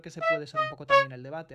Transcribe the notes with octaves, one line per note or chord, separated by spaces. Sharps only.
E5
D#5
C#5